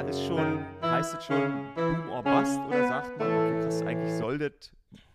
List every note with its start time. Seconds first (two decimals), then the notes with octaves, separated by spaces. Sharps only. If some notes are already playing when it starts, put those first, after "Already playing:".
Already playing: F#2 C#3
0.35 D#3 D#4
0.82 E3 E4
1.30 C#3 C#4
1.77 E3 E4
2.25 C#3 C#4
2.71 B3 B4
3.19 A2 E3 A3 A4